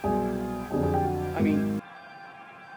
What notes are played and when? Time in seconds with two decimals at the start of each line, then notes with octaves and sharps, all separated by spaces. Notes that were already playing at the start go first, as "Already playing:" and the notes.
0.04 C2 B2 F#3 G#4 G#5
0.71 F2 D3 F#3 G#4 G#5
0.83 G#4 G#5
0.94 G4 G5
1.05 F#4 F#5
1.39 G#1 G#2 D#3 F#3